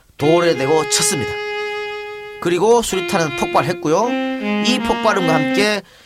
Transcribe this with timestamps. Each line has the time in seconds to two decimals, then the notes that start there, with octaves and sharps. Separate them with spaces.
0.21 F4
0.60 G#4
2.90 F4
3.27 F4
4.04 C4
4.43 G#3
4.81 A#3
5.19 C4